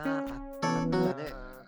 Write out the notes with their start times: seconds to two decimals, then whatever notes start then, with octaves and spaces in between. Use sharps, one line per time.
0.05 C#4
0.63 E3 B3 A4 C#5 D5
0.93 F#3 F#4